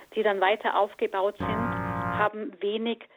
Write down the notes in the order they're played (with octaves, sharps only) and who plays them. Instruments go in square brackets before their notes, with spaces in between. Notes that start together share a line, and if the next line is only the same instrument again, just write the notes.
[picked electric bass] G#1 F#2 [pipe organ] A#2 F3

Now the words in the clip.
die dann weiter aufgebaut sind, haben wenig